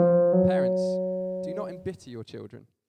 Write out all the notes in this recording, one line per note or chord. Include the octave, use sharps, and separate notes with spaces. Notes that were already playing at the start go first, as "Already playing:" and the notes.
Already playing: F3
F#3